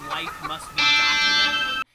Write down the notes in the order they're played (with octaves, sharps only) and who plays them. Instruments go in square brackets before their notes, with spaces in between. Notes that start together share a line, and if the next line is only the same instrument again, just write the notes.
[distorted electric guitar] D4 [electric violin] E6 G6